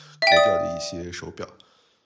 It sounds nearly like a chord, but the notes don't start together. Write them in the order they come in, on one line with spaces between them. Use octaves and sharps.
E5 G5 D5 D#6